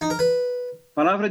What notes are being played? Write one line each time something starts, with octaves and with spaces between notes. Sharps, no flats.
D#4
A#4
B4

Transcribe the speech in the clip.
A palavra